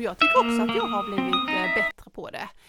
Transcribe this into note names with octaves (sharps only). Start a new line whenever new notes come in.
E5
A#3
A#3
D#6
C4
D#6
D#4
E5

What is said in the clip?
Jag tycker också att jag har blivit eh, bättre på det.